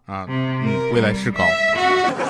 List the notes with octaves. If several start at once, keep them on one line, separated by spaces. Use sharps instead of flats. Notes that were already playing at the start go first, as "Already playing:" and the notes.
C3
A#4
G3
E5
F#4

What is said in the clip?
啊，嗯，未来是高，